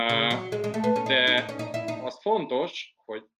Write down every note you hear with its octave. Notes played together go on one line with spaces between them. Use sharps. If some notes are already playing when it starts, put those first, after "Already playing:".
C#3
F#3
G#3
G#3
A3
B3
C#4
D#4
D#4
D#4
C#4
D#4
E4
D#4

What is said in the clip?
De az fontos, hogy